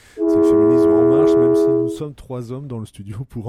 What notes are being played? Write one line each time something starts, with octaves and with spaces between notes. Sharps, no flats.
E4 G#4